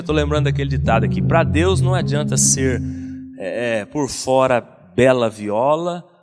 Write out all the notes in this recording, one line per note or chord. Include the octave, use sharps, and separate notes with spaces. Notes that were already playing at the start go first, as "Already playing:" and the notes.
Already playing: F3
D#2
C#3
D#2
G#3
C3 F#3
C3
F2
C3
C#3 G#3
C#3
C#4
F2 C4